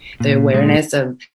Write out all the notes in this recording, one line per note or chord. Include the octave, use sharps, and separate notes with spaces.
A#2
A#2 G#3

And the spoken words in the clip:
the awareness of